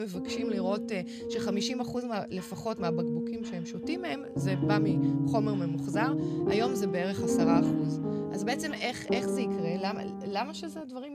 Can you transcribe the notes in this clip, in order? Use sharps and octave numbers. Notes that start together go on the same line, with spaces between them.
C4
A#3
C4
A#3
A#3
C4
C#3 C#4
D#3 D#4
C#3 C#4
D#3 D#4
F3 F4
F4
G3 G4
A#3
C4
C#4
D#3 D#4
G#3 G#4
G3 G4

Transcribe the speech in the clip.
מבקשים לראות uh, ש-50% מה, לפחות מהבקבוקים שהם שותים מהם, זה בא מחומר ממוחזר. היום זה בערך 10%. אז בעצם איך, איך זה יקרה? למה, למה שזה הדברים